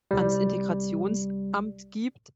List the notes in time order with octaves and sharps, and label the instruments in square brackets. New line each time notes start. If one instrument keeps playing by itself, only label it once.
[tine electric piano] C2 G3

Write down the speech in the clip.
ans Integrationsamt gibt,